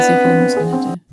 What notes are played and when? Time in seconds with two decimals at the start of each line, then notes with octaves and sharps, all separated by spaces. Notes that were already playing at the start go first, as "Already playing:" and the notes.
Already playing: B3 D4 E4
0.08 C4
0.24 C4
0.41 C4
0.56 G#4
0.73 C4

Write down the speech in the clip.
sehr viele Muskeln hatte.